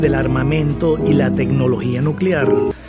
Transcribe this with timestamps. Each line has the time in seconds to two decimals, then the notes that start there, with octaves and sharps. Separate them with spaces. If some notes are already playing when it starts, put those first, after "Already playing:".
Already playing: A#1 G#2 E3 A#3 D#4
0.98 G2 E3 G3 B3 G4
2.41 B2 G#3 D#4 G4